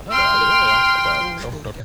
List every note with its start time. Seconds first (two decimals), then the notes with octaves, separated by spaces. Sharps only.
0.11 G5 C6 F6